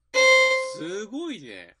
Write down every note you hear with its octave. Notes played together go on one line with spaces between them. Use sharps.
C5